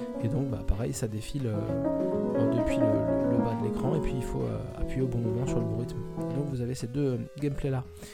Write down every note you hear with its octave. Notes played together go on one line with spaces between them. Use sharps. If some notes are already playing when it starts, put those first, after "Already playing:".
Already playing: A#3 B3
C#4
E3
C#4
D#4
F#3
G#3
B3
C#4
E4
D#4
C#4
D#4
D#4
C#4
B3
A#3
G#3
G#3
F#3
E3
F#3
F#3
E3
E3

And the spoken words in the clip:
Et donc bah, pareil, ça défile euh, depuis le, bas de l'écran et puis il faut appuyer au bon moment sur le bon rythme. donc vous avez ces deux gameplays là